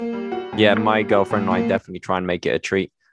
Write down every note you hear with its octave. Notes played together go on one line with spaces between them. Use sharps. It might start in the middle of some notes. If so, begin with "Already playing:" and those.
Already playing: A#3
G3
F#4
A2
A#3
G3
F#4
A2
A#3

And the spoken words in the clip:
Yeah, my girlfriend and I definitely try and make it a treat